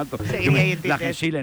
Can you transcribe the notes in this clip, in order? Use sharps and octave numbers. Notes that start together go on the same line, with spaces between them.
G#2
B2
G#2
D3
D#3